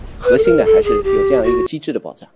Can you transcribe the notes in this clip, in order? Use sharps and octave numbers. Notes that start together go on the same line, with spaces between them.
B4
A4
A#4
A4
G#4
G4
F#4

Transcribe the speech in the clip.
核心的还是有这样一个机制的保障。